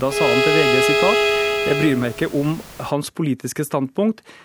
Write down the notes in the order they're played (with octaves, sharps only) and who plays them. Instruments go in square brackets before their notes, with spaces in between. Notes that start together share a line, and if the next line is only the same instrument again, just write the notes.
[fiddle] G#4 E5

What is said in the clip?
Da sa han til VG sitat jeg bryr meg ikke om hans politiske standpunkt.